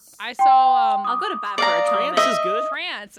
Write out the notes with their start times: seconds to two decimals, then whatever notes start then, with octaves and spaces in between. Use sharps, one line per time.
0.39 G5 C6
1.04 D6 D#6
1.58 D5 F5 A#5
1.88 D#6
2.17 D#5 E5